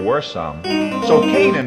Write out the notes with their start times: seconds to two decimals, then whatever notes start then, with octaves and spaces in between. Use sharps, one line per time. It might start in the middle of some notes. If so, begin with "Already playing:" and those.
Already playing: D4
0.64 F#4
0.70 D#4
0.81 D4
0.92 C4
1.02 A#3
1.12 C4
1.23 D#4
1.34 G4
1.44 C4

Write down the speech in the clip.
were some. So Canaan